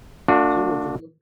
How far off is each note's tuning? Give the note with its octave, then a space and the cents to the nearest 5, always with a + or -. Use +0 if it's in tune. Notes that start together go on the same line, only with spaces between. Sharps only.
A3 +45 D4 +0 F#4 -40